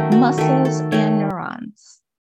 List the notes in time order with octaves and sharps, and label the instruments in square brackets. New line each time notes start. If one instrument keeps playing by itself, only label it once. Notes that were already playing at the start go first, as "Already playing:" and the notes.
Already playing: [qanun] D#3 F#3 A3 C#4 D#4
F#4
D#3 A3 A4
A4
D#3 A3 C#5